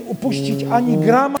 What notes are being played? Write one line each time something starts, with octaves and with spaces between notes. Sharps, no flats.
C#3
D#3